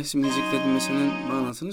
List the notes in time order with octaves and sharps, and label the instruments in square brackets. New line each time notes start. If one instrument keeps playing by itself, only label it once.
[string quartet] F#3 C#4 D#4 [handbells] D#5 C6 G#6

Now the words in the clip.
isminin zikredilmesinin manasını